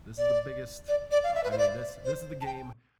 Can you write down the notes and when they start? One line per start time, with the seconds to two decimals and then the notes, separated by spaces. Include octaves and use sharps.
0.18 D5
0.88 D5
1.11 D5
1.24 F5
1.35 E5
1.44 B4
1.51 C5
1.58 D5
2.05 C5
2.41 A5
2.46 G5